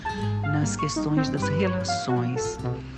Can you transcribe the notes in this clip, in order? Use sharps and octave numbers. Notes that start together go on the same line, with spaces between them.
A5
F5
A#3
C#6
D#4
C4
B4
C#5
F5
F#4
A4
B2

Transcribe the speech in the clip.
nas questões das relações.